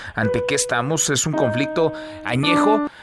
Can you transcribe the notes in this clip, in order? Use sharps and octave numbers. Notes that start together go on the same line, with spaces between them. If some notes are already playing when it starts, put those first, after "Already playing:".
B4
D#4
D4